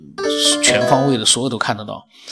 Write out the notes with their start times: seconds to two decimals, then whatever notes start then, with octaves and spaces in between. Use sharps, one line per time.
0.18 G4
0.24 D4 A4
0.45 D4
0.52 F4
0.67 B2
0.81 E4
0.88 B3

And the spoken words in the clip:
全方位的所有都看得到，